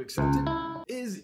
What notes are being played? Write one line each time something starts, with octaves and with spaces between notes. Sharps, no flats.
C#2
E4